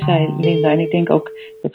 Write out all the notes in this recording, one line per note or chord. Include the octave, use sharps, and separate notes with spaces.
D3
A4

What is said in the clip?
zei, Linda. En ik denk ook dat